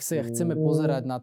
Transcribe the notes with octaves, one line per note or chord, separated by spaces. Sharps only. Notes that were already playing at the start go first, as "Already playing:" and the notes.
A#2
D#3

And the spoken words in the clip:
sa chceme pozerať na